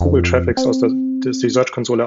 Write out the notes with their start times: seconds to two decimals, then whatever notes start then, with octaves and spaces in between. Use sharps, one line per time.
0.01 F2
0.57 C4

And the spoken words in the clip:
Google-Traffics aus der das die Search-Konsole